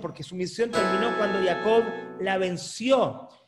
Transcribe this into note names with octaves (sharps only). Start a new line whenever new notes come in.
C3 F#3 B3 E4 A4 B4 C#5 G#5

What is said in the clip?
porque su misión terminó cuando Jacob la venció